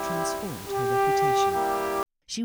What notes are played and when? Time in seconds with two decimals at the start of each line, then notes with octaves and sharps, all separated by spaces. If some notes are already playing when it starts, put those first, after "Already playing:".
Already playing: G3 C4 E4 G4
0.67 G4
1.51 G3 A#3 E4 G4